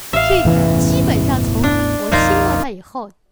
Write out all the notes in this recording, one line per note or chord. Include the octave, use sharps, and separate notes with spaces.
A1 E5 F5
A1 E2 G2 C3 E3 C#4
D4
B1 F2 A#3 D#4 F4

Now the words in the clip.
这基本上从我亲过他以后，